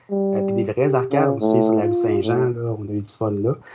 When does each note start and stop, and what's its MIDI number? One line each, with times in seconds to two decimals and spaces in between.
0.11 0.66 55
0.78 1.05 67
1.11 1.34 49
1.41 1.82 45
1.82 2.19 65
2.23 2.43 45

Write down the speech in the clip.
Euh, puis des vraies arcades. On se sur la rue Saint-Jean, on a eu du fun là.